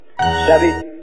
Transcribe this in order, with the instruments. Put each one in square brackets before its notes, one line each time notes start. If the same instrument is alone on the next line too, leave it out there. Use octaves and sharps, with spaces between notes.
[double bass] E2 [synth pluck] F#5 F#6 [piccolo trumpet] A#5